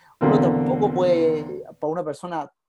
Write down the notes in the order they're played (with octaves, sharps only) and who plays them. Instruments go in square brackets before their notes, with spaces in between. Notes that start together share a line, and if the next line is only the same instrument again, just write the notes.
[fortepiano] E2 B2 D3 A#3 C4